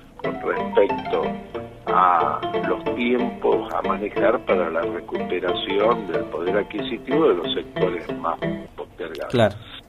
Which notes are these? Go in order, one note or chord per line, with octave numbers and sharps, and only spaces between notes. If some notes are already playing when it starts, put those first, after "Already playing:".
C3 E5
G3 A#3
C3 A5
G5
F5
G5
G3 A#3
A#2
F3 A3
A#2 A4
F4
F3 A3
E4
A2 D4
G3 A#3
A2
G3 A#3
A2 E4
G3 A#3
A2
G3 A#3
A2 F4
A4
F3 A#3
A#4
A2 D5
F3 A#3
C3
E3 A3
C3
E3
A3
C3
E3 G3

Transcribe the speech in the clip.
con respecto a los tiempos a manejar para la recuperación del poder adquisitivo de los sectores más postergados.